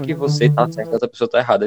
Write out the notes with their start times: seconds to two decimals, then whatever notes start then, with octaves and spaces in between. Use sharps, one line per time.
0.09 E3
0.25 D3
0.42 D3
0.59 E3
0.76 E3